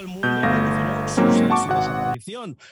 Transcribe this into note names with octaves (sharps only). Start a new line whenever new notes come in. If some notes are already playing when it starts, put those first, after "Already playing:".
B2 G6
G1 A3 F5 A#6
G#2 F#3 A#3 C4 C#4
F#5 A5 C#6 D6
G#1 F#4 F#5